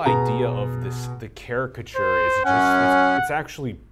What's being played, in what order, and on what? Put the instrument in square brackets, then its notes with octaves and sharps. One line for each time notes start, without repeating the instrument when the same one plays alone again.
[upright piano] B2 G#4 A#5
[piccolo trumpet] C5
[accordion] F#2 C#4 [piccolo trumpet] F#5